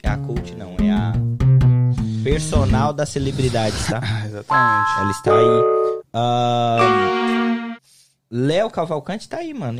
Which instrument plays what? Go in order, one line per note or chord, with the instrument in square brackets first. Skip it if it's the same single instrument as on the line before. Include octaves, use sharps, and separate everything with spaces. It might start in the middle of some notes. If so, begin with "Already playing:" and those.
[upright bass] C#3
F2
G#3
A2
A#2
C3
B2
A2
D#3
G2
A2
[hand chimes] A5 C6 E6 G#6
F#4 A4 D5 D#5 D#6
[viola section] A#3 [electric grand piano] F#4 D6 E7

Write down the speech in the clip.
É a coach, não, é a personal das celebridades, tá? Ah, exatamente. Ela está aí. Ahn, Léo Cavalcante tá aí, mano.